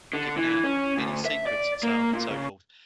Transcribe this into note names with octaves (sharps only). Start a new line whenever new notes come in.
D3
E3
C#4
D2
E5
D5
A#3
A#2
C#3